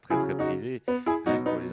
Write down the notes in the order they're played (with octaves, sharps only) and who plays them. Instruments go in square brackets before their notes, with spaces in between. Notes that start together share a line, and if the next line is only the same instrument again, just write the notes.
[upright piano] C#3 F#3 E4 G#4
D#4 F#4
B3
E4 G#4
B2 F#3 D#4 F#4
B3 D#4